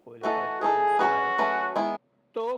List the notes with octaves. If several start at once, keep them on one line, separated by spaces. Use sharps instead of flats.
E3 A3 D#4 F#4 A4
E3 A3 D#4 G#4 A4
F#3 A3 C#4 F#4 G#4 B4
F#3 A3 C#4 G#4 B4
D#3 G#3 B3 E4